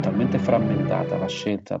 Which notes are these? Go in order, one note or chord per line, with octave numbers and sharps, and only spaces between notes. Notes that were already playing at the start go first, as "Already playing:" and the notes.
Already playing: F#2 C#3 E3 G3
D5
D5
B4